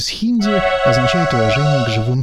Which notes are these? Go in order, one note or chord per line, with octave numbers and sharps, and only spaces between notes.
C#5 E5 F#5